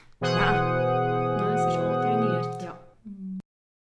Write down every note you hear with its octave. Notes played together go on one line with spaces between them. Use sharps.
B2 E3 G#4 C5 F#5 D#6